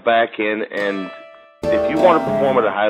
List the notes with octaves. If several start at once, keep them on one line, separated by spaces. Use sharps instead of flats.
D5 E5
E2 A3 G4 D5
A#3 C4 E5
A1 D3 G#3